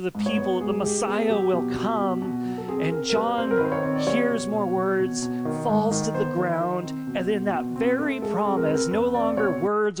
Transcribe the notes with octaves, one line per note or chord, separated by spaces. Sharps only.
G#2
C#5
B3
G#2 G#4
G#3 G4
B3 G#4
F#3 G4
B2
B2
B2
B2
F#3
A4
C4 G#4
C4 A#4
A#4
G3 B4
C4 C5
A#4
B4
D#3 C5
C#5
C4
D5
G3 C#5
B2
B2
B2
B2
B2
D#3
G#2
D#3
B3 C5
D#3
D#3
C4
B2
B2
B2
C4
A3
G#3 A4
C4
A#4
B4
C4
A#4
E2 B4
C4 D5
B2 C#5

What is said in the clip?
the people, that the Messiah will come. And John hears more words, falls to the ground, and then that very promise, no longer words